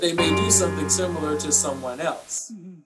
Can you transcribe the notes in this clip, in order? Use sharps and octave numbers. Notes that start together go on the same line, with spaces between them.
F#2 G3 C6 D7 F7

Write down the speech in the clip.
they may do something similar to someone else.